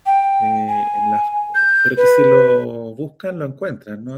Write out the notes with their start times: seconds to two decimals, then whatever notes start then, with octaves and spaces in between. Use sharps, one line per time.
0.06 G5
0.68 G#5
1.55 G6
1.97 B4